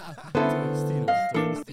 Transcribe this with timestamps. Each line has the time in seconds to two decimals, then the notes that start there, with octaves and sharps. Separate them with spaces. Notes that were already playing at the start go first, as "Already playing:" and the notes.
0.35 D3 B3 C#4 E4 A4 C5
1.08 D#5 F5
1.34 E3 A#3 D4 A4